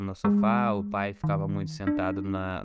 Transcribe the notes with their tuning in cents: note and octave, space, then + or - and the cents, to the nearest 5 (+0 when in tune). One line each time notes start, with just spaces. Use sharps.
G#3 -30
D#3 +10
D4 +15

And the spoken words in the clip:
no sofá, o pai ficava muito sentado na,